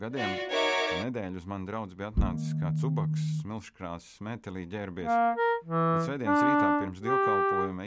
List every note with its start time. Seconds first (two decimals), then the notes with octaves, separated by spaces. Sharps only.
0.15 F4 F#4 D5
0.51 D#4 F#4 A#4 C#5 E5 D6
2.17 D#3 A#3
5.02 A#3
5.35 A#4
5.64 E3
6.25 D4
7.02 G4